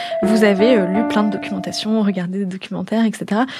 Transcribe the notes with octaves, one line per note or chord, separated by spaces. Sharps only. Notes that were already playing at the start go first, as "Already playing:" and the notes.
Already playing: F5
E5
F#3
D4 E5
D4 F5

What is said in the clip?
vous avez lu plein de documentation, regardé des documentaires, etc.